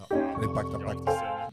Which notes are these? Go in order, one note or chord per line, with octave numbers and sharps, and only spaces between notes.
C#4 D#4 G4
F1 C#6
A4 C5 F5 G5 G#5